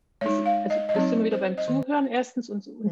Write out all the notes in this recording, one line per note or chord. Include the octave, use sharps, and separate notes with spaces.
G#3 D#4 C#5
F5
D#5
D#5
F#3 C4 D#4 C#5
C5
D#5
D#3